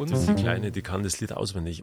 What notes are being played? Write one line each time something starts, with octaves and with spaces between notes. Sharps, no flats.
C3
F2
G#3
G2
A#2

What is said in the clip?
uns. die Kleine, die kann das Lied auswendig.